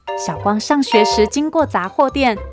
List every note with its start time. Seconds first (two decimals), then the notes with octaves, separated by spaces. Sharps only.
0.07 G4 D5 F5 A#5
0.92 G4 D5 F5 A#5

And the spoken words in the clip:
小光上学时经过杂货店，